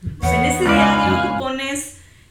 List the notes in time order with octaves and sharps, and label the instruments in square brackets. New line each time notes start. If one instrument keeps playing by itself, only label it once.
[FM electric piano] E2 [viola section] B3 C#5 [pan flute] F#5
[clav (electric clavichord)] C#2 D5 [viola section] F5 G#5 [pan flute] B5 [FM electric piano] F#6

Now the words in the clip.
en ese diario tú pones